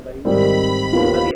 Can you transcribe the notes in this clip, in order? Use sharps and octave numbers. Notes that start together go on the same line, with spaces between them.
G#2 D#3 G3 C4 B5
D#2 D#3 B3 F4